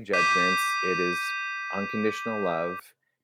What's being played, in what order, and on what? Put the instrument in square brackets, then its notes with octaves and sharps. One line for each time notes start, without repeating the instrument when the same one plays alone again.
[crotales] D6 G6 B6 D#7